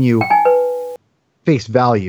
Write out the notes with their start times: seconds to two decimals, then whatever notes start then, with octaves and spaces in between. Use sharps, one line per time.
0.21 G5
0.30 D#4 G#5
0.45 B4